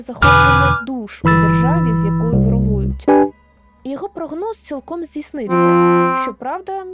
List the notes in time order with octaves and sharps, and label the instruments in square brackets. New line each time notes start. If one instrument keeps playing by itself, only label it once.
[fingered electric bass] E2 B2 D3 [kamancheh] B4 G#5 [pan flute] D6 [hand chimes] F6
[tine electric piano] G1 E3 B5 E6 A6
C2
D4 G4 B4 G#5
[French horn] F3 [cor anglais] C4